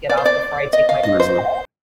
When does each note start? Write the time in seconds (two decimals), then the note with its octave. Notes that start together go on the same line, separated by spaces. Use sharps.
0.09 D5
0.17 C5
0.26 D5
0.73 D#5
0.89 F5
1.03 D#5
1.20 C5